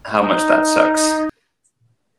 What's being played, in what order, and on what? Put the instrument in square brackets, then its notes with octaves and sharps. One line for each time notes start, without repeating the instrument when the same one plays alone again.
[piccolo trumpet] D#4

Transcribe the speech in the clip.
how much that sucks.